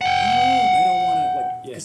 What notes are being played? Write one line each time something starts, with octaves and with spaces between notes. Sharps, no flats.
F#5 G5